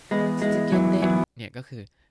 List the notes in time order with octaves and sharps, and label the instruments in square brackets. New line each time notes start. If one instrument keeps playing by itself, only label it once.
[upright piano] E3 B3 E4 [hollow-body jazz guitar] G#3
[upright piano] E3 B3 E4 [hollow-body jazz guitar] G#3
[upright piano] E3 B3 E4 [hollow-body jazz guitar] F#3
[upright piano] E3 B3 E4 [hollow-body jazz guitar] F#3